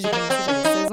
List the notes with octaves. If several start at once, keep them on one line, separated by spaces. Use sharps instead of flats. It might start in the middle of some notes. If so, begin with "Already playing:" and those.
G#3
A#3
C4
C#4
D#4